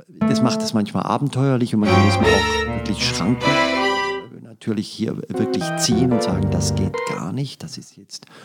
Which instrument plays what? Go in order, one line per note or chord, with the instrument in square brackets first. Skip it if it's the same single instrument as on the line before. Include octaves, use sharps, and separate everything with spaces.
[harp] A3
[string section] G2 F3 F#3 C#4 G5
D2 A4 A#4 A#5 E6 A#6
A#2
B2
C4 E4 B4 D5 B5
G4 B5
[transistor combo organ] C4 F#4
E3 D#5 G5
E2 F3 F#4
A#3 F4 A4 B4 D5
D2 G2 A#3
A#4 B4 C6